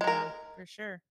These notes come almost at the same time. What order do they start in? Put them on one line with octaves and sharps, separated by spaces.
G#3 D#4 A#4